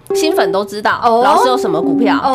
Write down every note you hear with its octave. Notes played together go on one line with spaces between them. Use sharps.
G4
G4
G4
F#4
C#4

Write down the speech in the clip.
新粉都知道，老师有什么股票？